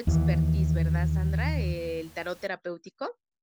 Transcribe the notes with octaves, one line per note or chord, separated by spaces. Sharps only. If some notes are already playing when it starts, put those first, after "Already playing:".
D#2 E3